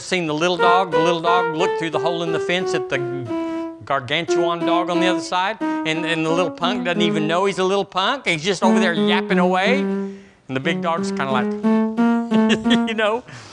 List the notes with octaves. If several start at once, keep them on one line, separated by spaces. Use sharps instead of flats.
A#4
B4
A#4
A4
G4
G4
F#4
F4
E4
F4
E4
E4
D#4
D#4
C#4
B3
G#3
A3
G#3
F#3
G3
F#3
G3
G#3
A3
A#3
A3
A#3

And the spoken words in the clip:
seen the little dog? The little dog look through the hole in the fence at the gargantuan dog on the other side, and, and the little punk doesn't even know he's a little punk. He's just over there yapping away. And the big dog's kind of like, you know,